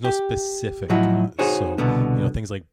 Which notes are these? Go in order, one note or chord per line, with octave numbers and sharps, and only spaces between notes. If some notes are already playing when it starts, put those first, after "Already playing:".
G4
A2 F3 F#3 D#4 E4 F#4
D#4 F#4 G#4 C5 C#5
C2 B2 D3 B3